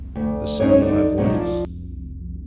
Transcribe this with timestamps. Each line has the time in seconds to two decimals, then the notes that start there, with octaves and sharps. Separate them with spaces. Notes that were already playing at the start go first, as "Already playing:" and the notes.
0.15 D2
0.60 C#4 D#4 C5 C#5
0.81 D3 D4 D#4
1.18 G#2 B2 D3 F#3 D4 D#4
1.32 F3 D5